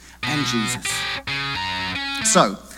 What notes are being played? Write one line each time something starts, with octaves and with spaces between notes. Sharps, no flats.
B2
C#4 G4
C#3
F#2 A#5
C#4
A3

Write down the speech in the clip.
and Jesus? So,